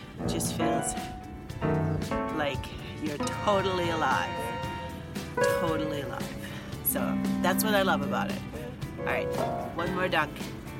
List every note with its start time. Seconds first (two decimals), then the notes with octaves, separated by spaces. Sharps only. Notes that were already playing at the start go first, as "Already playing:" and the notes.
0.19 A#1 E2
0.60 E3 A#3 C#4 E4 F4
0.79 F#5
1.61 F#2 D#3 A3 A#5
2.11 A3 C4 A4 C#5
2.46 A5
3.20 E2 A2 F3 B3 A#5 D#6
5.37 B4 C#5
6.90 G3 C4
8.99 F3 C#4 F4 B4 C#5
9.38 B2 A#3 E5 F5
9.79 C#3 D#4 G6 A#6 B6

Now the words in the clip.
It just feels like you're totally alive. Totally alive. So that's what I love about it. All right, one more dunk.